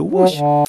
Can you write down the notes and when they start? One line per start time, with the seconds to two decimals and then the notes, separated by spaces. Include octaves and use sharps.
0.12 F#3
0.28 D#3
0.33 D3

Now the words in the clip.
Bush.